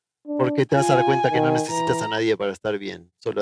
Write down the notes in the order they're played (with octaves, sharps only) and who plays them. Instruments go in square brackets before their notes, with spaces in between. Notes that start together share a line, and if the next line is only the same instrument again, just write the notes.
[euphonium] D4
[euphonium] F4 [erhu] G#5
[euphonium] D#3
[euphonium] E3 [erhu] A#5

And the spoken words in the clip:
Porque te vas a dar cuenta que no necesitas a nadie para estar bien, solo